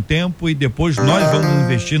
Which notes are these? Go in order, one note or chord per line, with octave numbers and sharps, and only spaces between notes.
G2
A2
D#3
G2
F3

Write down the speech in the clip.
tempo e depois nós vamos investir